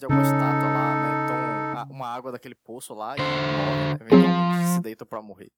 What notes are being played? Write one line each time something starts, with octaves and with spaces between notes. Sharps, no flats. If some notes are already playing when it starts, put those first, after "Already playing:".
C#3 C#4 D#4 A4
D3 C5
F3 F#3 C4 G#4